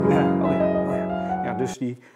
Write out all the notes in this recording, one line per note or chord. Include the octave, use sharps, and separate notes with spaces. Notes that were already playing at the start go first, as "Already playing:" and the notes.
Already playing: F#2 C#3 E3 G#3
F5
E5
D#5
D#5
E5
F5
F#5